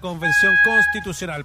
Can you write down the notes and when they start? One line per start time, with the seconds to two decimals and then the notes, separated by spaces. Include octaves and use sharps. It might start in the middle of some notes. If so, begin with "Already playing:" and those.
0.24 G#5